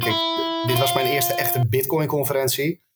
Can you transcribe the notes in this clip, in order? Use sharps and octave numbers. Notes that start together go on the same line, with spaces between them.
F4
E4
E4
F4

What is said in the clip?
Kijk, dit was mijn eerste echte Bitcoin-conferentie.